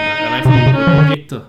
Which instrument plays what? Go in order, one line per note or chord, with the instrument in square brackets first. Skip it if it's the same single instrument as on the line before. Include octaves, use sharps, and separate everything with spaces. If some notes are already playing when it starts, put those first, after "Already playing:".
Already playing: [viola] D#4
[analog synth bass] C3 [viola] D#4
[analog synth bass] B2
C#3
[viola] C#4
[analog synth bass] F3
D3
D#3